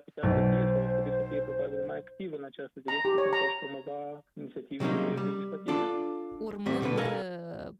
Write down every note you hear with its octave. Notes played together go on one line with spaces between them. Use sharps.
B1 C5
A#5
G4
C#5
A#5
C3 F#3 G3 A#3 D#4
G3
D4 F4 A4 D5
E2 A2 G3 C4 E5
B2 D3 A4 B4
A4 A#4 F5 G#5